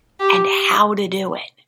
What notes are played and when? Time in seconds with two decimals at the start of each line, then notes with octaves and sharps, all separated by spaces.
0.20 G4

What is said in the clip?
and how to do it.